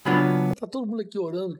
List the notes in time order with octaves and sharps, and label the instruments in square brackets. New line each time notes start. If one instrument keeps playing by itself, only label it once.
[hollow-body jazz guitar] C#3 F#3 B3 D4 F4 B5